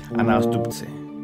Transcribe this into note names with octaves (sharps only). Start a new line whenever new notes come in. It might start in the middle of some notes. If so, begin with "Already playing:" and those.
A#2